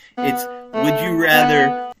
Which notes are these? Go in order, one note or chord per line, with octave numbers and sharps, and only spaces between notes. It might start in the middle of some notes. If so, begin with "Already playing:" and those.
B3
A3
B3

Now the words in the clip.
it's would you rather